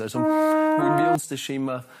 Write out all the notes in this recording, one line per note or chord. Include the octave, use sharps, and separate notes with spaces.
D#4
F4